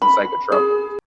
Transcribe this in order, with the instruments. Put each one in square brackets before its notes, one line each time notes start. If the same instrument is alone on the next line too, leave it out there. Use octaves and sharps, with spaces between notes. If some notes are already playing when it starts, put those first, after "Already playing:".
[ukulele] B5
G#4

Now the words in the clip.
and psychotropics.